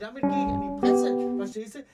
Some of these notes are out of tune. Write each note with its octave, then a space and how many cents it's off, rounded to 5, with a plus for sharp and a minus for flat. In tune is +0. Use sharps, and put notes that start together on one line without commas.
G3 +0 C#4 +35
B3 +0 G4 -10